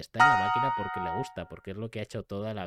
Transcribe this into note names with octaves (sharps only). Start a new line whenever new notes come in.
F#5 A#5 D#6 F6 A#6